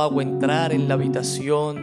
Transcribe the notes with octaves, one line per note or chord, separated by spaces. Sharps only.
C#3 F#4
F#3
C#3
F#3
C#3
F#3
C#3
F#3